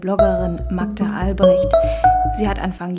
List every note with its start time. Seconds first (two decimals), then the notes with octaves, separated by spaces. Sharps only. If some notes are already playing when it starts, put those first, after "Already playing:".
0.19 B1 E5
0.39 B1
0.59 B1
0.81 G#3
1.01 G#3
1.22 B1
1.42 F#3 C#5
1.63 G#1
1.73 E5
1.84 G#1
2.04 G#1 F#5
2.25 G#1
2.46 G#1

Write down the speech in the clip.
Bloggerin Magda Albrecht. Sie hat Anfang